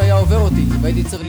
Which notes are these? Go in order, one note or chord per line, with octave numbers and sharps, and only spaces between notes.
G2
D#2
A#1 F3 A#3 C4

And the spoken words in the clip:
היה עובר אותי והייתי צריך